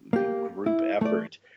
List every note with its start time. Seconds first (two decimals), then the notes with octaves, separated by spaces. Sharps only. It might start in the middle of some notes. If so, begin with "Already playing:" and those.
0.13 A#3 G4
0.66 E4
1.01 A3 D5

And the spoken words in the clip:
the group effort